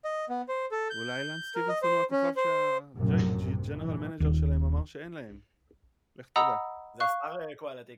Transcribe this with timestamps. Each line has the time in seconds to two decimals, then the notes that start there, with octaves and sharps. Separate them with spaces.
0.05 D#5
0.29 B3
0.49 C5
0.72 A4
0.90 G6
1.55 A#4
1.69 D#5
1.82 C5
2.11 C#4
2.37 C5
2.98 A#1 F#2 A2 C3
3.40 C3
3.80 F1 G2 A#2 E3
4.20 D#1 D#2
6.36 D#5 F#5 A#5 B5 D#6 E6
7.00 F5 C#6 F#6